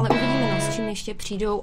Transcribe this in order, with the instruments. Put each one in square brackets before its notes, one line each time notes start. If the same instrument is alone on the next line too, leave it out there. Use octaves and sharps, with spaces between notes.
[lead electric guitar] C#2 [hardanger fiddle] E4 [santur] E6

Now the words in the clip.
ale uvidíme, no, s čím ještě přijdou.